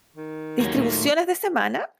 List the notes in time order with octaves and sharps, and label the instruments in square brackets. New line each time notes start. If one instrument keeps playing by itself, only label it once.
[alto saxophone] D#3
[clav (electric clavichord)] D#2 F#3 [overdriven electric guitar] A#3 C#4
[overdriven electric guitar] A#2 [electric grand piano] A3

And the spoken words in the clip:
distribuciones de semana.